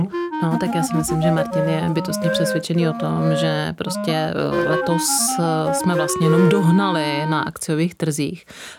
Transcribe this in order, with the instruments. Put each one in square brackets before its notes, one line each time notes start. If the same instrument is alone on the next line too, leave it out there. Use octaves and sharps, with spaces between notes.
[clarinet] F4
D#4
[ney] A#3 [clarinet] D#4
[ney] A#3
[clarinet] C#4
[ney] C4
[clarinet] A#3
[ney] D#4
[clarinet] C4 [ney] F4
[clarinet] C4 [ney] D#5
[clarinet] A#3 [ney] C#5
[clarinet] F#3 [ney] C#5
[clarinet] F#3
F3
F#3
G#3
[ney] C5
C#5
C5
C5
[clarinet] A#3 [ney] A#4
[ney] C#5
C#5
[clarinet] F#3
G#3
A#3
C4
[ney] A#4
[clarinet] F4 [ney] C5
[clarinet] F#4
C#4
D#4
C#4
A#3
C4
C#4
C4
[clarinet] C#4 [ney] C#5
[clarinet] D#4
[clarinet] F4 [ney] C5
[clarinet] F#4
[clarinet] F#4 [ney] A#4
[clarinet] F4
D#4
D#4
D#4